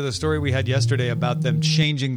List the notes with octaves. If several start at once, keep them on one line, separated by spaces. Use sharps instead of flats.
F2
G2
A#2
D#3
F3
D#3
D#3